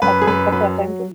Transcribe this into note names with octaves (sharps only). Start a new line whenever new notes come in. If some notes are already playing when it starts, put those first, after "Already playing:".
F#2 B4
G#4
F#2 B4
F#3 B4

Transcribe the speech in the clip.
auf diesem Referendum